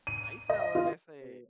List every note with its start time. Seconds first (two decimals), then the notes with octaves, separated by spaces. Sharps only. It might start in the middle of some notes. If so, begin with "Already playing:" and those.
0.07 D#7
0.50 D#5
0.75 F4